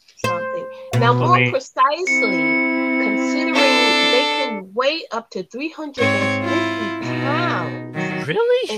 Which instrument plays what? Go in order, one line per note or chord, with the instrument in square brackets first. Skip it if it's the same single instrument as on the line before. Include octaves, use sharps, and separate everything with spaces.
[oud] C5
B2
[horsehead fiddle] C4 E4 [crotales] C#7
[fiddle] D4 A4
[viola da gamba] G#2 C4 C#5
E4 F4
B2 D#4
D#3 F#3